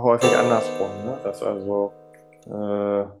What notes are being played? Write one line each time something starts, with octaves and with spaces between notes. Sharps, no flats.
D#3 B3 G4 A4 C5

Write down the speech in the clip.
häufig andersrum, ne? dass also äh,